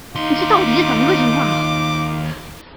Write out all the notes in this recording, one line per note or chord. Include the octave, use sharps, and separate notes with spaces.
D#2 D#4 F4 C6 D6